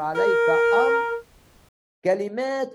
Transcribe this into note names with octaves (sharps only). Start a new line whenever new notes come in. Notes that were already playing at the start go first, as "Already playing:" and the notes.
A#4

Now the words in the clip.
عليك أمر. كلمات